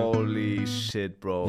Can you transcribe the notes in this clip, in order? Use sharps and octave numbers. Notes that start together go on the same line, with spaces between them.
A2 B3
B3